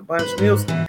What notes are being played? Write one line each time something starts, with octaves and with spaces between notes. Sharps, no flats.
B4 C5
G#2
B2 E3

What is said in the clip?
Band News,